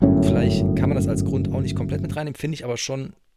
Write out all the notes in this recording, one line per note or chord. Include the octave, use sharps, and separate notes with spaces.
G1 F#2 A2 C#4